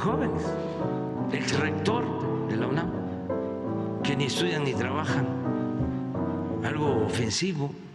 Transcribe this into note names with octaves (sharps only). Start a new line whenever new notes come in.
E2 D#3 A3 D#4
D#3 F#3 A3 E4 B4
C3 F#3 A3 D#4
B2 G3 C4
G2 D#3 F#3 A3
C3 E3 A3 D#4 F#4
C3 E3 A3 C4
A2 F#3 B3 D#4 G4
F#2 F#3 C4
G3 C4 E4 A4 C5
A2 E3 G3
A2 F#3 B3
F#3 A3 C4
G2 F#3 B3
C3 F#3 C4 E4 B4
B2 G3 B3 D#4 A4
C3 F#3 C4
F#2 E3 B3 D#4
A2 E3 B3
F#2 E3 A3 C4